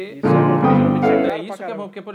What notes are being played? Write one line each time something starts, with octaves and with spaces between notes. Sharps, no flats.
A#2 D3 F3 G#3
G2 D3 B3 C4 G5 D#6
C#4 E4 A4 B4 F5 F#5